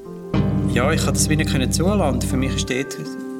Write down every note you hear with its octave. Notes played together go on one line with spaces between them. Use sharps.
B1 G2 D3 D#3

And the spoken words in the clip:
ja, ich habe das wie nicht können zulassen. Für mich ist dort